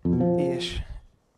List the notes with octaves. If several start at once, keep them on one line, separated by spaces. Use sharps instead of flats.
F2
B2
F3